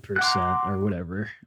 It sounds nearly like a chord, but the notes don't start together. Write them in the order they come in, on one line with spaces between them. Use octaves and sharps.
F#6 F#5 D6 C6 A#5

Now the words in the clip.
percent or whatever.